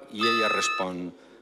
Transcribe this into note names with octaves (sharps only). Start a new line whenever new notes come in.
D#6 E6 A6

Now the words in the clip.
i ella respon